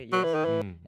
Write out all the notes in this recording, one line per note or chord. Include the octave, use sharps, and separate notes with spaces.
F#3
E3
D#3
E3